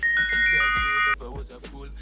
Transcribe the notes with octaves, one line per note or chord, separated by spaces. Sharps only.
A#6
F#6
C7
D7
D#6
C7
D#6